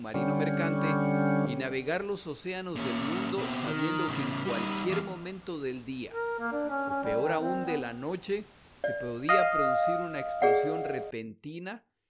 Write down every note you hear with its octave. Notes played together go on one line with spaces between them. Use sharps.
D3 G3 C#4
A#2 C#4
B2 C4
D#3
A2 C#3
G3 D#4
E2 F3
A#4
A#3
D4
C#4
C#4
G3
D#3
C4
B3
D5
D#5 F5
G#4 D5 F#5